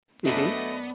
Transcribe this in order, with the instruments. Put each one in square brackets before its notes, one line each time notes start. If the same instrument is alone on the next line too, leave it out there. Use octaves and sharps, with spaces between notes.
[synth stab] F#2 D4 B5 [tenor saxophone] A3 [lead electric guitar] B3 [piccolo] D#5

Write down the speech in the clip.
Mm-hmm.